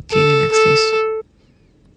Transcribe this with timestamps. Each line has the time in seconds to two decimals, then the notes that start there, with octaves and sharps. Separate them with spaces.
0.11 A4
0.52 A4